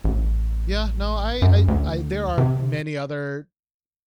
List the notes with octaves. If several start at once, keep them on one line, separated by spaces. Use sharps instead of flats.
A1
F#2
D2
C3